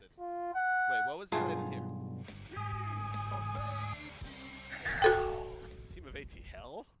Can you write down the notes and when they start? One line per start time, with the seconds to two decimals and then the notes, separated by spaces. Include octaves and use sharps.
0.19 F4
0.54 F#5
1.32 B1 G2 F4 G#4 A5
2.57 G#2 G#5 D#6
5.02 F#4 A4 G5